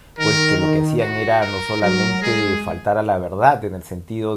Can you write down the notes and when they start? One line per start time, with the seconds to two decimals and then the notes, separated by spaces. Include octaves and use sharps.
0.19 D#3 A#4
0.59 D#3
1.00 F#4
1.41 A#4
1.82 F#3 A#4
2.21 G#3 G#4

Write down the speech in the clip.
pues que lo que hacían era no solamente faltar a la verdad en el sentido